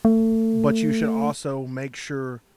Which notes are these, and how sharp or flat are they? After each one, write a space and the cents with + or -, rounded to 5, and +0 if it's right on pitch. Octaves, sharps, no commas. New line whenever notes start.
A3 +30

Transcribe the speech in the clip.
but you should also make sure